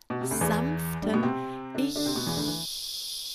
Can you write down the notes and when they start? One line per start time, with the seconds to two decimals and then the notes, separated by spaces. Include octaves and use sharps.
0.10 B2
0.21 C3
0.31 D2 D3
0.41 E2 E3
1.02 G2 G3
1.13 B2 B3
1.23 C3 C4
1.75 D3 D4
1.95 D3 D4
2.06 C3 C4
2.15 B2 B3
2.26 E2 E3
2.37 D2 D3
2.47 E3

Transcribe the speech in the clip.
sanften Ich